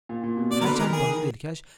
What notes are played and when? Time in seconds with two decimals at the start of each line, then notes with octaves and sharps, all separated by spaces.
0.09 A#2
0.24 A#2
0.37 B2
0.51 B2 D5
0.61 A#4
0.64 D3 B4
0.78 D#3 A#4
0.92 G#4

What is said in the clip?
هرچند بانو دلکش